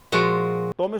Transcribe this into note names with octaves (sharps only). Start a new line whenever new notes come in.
A#2 F3 G#3 F#4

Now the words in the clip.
Tome